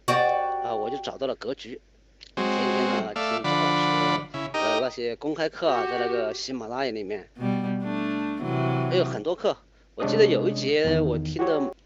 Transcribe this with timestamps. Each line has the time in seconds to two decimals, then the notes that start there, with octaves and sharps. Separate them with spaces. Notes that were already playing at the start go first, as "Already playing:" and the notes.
0.08 F#4 G4 D5
2.37 F#3 G#3 C4
3.16 A3 D5 E5 F5
3.44 D3 F3 D5 F#5 B5
4.34 C#3 E4
4.54 D#4 G4 A#4 D#5 A#5
5.66 F#4 G4
7.37 B2 G3
7.83 A3 D4
8.41 C3 E3 F#3
10.00 C3 G#3 C#4 D4 D#5 D#6
10.85 E2 D#3
11.39 F#4 G4 C#5